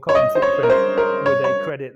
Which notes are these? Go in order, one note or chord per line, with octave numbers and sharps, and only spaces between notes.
C#5
D#5
C5
C#5
A#4
C5
A#4
C#5
C#5